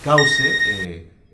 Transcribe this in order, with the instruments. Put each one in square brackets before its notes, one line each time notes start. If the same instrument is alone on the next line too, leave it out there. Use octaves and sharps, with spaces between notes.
[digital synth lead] A#6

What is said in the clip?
cause